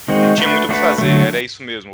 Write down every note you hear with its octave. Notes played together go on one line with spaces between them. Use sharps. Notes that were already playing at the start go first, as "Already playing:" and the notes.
D#3 G#3 C4 D#4 F#4
A3 D4 F#4 B4
A3 D4 F#4 B4
D3 F#3 A3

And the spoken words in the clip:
não tinha muito o que fazer, era isso mesmo.